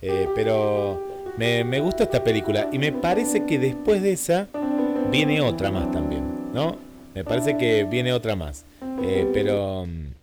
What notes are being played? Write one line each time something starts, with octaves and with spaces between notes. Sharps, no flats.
G4
G4
G4
G4
G4
F#4
G4
F#4
E4
G4
F#4
E4
D4
C4
B3
D4
D4
C4
B3
C4
C4
E3
F#3
C4
D4
D4
E4
C4
B3
G3